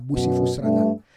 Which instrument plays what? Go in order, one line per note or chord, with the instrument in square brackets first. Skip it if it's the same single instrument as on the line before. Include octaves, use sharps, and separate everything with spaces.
[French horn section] F#2 B2
G2 A3